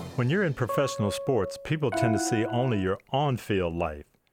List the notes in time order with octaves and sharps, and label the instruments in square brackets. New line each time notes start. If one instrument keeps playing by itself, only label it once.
[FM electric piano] C#5
[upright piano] E4 F4 [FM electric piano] F#5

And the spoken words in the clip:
When you're in professional sports, people tend to see only your on field life.